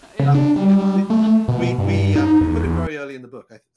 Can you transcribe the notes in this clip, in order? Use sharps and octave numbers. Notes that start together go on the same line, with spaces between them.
C#3
D4
G3
A3
B2
G2
D#4
E2
E2